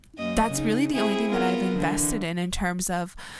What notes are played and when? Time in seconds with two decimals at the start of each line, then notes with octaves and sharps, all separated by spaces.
0.18 F#2 A#3 D#5
0.47 C#3 D#4
0.94 C4 E4 G#4
1.29 B3 F4 A#4
1.76 D3 E3